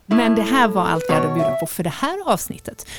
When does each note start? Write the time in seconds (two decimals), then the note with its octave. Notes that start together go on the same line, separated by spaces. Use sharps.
0.11 A2 E4
0.95 B4
1.09 B2 C#5
1.39 E5